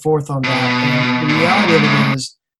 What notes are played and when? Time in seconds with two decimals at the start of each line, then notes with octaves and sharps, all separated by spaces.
0.44 B2
1.29 A#2
1.37 A2
1.49 A2
1.53 G#2
1.68 G#2
1.84 A2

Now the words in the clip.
forth on that. And the reality of it is,